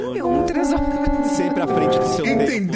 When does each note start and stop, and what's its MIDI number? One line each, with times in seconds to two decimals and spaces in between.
0.22 0.47 40
0.22 0.47 65
0.53 1.63 61
0.53 1.63 62
1.65 2.16 44
1.65 2.16 47
1.65 2.16 53
1.65 2.16 59
1.65 2.16 67
2.23 2.44 40
2.23 2.44 49
2.23 2.44 57
2.23 2.44 58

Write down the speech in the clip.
mim, meu 138. Sempre à frente do seu entendi. tempo.